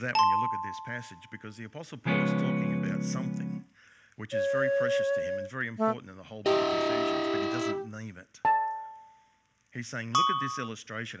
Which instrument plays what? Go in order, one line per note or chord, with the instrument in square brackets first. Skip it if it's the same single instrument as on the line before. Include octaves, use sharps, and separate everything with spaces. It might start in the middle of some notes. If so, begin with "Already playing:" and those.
[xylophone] A5 C6
[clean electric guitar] C#3 F3 G#3 B3 C#4
[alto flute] C#5
A3
[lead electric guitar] E4 D#5 [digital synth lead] G4
[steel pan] A5
[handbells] C#6 D#6